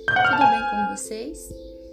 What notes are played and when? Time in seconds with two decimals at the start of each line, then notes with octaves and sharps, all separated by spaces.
0.08 G6
0.16 F#5
0.25 F6
0.33 A5
0.41 G#5